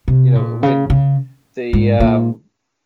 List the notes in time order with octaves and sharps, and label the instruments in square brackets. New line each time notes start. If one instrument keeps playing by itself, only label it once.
[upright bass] C3
A#2
C#3
C#3
G#2
A#2